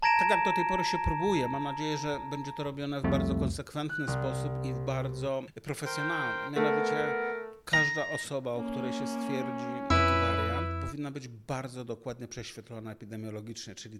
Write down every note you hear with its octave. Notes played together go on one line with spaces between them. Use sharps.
A5 A#5 G#6 A#6 D7 E7
C2 F2 C3 A3
F#6
C2
A#4 C5 G5
A3 B3 A#4
A#5
A#3 C#4
F2 E4 B4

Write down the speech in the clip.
Tak jak do tej pory się próbuje, mam nadzieję, że będzie to robione w bardzo konsekwentny sposób i w bardzo profesjonalny. Mianowicie każda osoba, o której się stwierdzi taki wariant, powinna być bardzo dokładnie prześwietlona epidemiologicznie, czyli